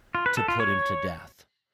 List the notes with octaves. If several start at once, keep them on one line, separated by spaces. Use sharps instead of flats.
F4
B4
A4
F4
C#5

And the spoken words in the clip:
to put him to death.